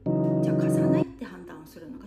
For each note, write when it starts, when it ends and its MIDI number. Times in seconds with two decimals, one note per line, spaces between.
0.06 1.02 49
0.06 1.02 52
0.06 1.02 54
0.06 1.02 63